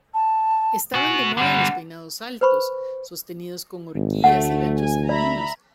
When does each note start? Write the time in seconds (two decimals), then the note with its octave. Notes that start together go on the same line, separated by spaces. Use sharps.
0.14 A5
0.94 B3 F#4 G#5
1.37 D3 G3 F#5
2.41 B4 C5 B5 C#6
3.94 G#1
4.24 D2 A3 F#5
4.78 G#5
5.09 D5 E5 A#5 B5